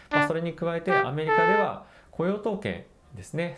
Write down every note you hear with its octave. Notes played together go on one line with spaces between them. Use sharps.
D4
G4
A4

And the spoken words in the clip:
まあ、それに加えてアメリカでは雇用統計ですね。